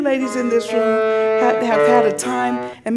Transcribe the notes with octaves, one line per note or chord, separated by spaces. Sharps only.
G#3
A3
D3
B2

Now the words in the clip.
ladies in this room had, have had a time, and